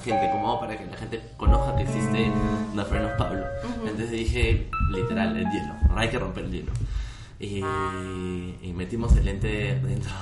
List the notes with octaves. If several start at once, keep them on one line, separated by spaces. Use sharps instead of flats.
D#4 C#5 G5
C3 C#4
G#2 G#3 A3
C#5 F5 D#6 G6 B6
E6
A#4
A3
G#5
G1
D#3
G#1 C#2
G#1 D#2
B2 D3
C3 F3
E3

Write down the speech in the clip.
gente, cómo hago para que la gente conozca que existe Da Frenos Pablo. Entonces dije, literal, el hielo, hay que romper el hielo. Y, y metimos el lente dentro